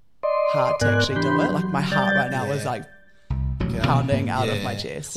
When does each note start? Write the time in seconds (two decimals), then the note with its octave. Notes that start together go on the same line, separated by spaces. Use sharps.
0.23 D5 D#5 C6
0.81 G#2 B3 A#4 D5 G#5 F#6
1.16 E3 D4 G4 B5 C6 G6
1.49 F#3
1.92 G3 D5 G6 A6
3.30 C2
3.60 D#1 A1 B2 F#3
3.86 B2 D#3 F3 A#3
4.12 G#2 A#3